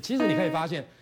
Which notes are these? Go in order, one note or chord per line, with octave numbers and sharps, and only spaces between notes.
D#4